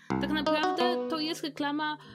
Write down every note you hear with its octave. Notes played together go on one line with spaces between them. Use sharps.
C2
D#4
F#4
B3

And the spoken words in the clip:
Tak naprawdę to jest reklama